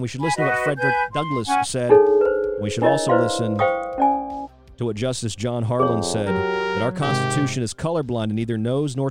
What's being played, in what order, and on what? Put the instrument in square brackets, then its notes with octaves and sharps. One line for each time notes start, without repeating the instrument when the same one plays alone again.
[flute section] G#5 B5
F#4 B4 D#5
B4 G#5 G6
C6
C#4 F#5 G#5
[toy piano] D4 D#4 G#4 A4 C#5
B4 C5
D4 E4 A#4 C#5 D#5
E4 B4 C5 D5 F5 C6
C5 F5 G5 C#6 D#6
C#4 D5 G#5
[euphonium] F2 [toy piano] G#4 C#5
[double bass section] F#3 [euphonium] G4 [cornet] A#4
[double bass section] G#2 C3 [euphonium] D#3 [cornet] G4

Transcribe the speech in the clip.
We should listen to what Frederick Douglass said. We should also listen to what Justice John Harlan said that our Constitution is colorblind and neither knows nor